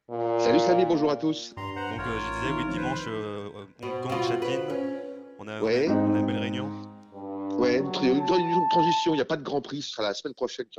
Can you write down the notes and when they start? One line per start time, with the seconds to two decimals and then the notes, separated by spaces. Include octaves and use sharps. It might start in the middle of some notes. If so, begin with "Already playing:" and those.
0.10 A#2
1.57 G2 A#5 C6
1.76 B4 C5 F#5 A#5
1.98 A1 F4 A#4 C#5
2.42 D#3 E4
2.63 F2 D#3
2.77 B4 C5
3.83 B2
4.10 B2 F4
4.42 B4
4.70 C#4
5.87 G#2 C4 D#4
7.12 G2
7.76 F#3
8.18 A5